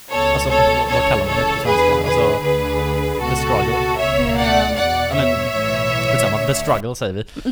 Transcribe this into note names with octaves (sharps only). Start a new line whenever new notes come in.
C#2 B2 A4 C#5
A4 C#5
C#2 C#3 E3 A4 C#5
A4 C#5
E2 D3 G#4 B4
G#4 B4
D2 D3 G#4 B4
C#2 B2 F#4 A4
C#2 B2 C#5 E5
D5 F#5
E2 B2 D5 F#5
C#5 E5
B1 A2 E3
D2 D3